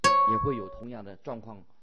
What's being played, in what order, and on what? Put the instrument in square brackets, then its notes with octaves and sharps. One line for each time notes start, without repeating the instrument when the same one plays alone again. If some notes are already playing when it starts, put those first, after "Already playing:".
[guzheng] C#5